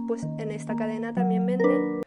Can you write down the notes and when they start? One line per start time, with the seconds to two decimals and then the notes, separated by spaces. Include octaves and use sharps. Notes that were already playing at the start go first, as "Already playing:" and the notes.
Already playing: A#3 C#4
0.23 D#3
0.70 A#3
1.17 F#3
1.60 A#4
1.64 D4 B4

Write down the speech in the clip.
Pues en esta cadena también venden